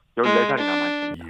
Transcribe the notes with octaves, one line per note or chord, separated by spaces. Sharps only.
G#3
D4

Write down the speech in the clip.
14살이나 많습니다.